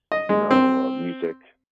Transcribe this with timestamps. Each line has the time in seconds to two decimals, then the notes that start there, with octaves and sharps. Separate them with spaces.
0.12 D#5
0.29 G#3
0.51 C4